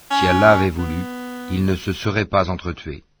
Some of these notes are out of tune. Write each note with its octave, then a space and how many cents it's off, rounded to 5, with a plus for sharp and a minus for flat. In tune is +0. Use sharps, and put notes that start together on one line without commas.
C#4 +15
B3 +5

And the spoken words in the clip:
Si Allah avait voulu, ils ne se seraient pas entretués.